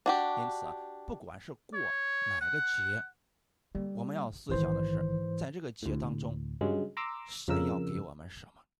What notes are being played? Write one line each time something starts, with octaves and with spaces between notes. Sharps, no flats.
D4 F#4 G4
C#5
F#5
D3 G3 A#3
A#1 G#2 D#3 E3 C5
D2 A2
G2 C#3 F#3 G#3
A#5 C6 D6 E6
F2 C#3 A#4 E6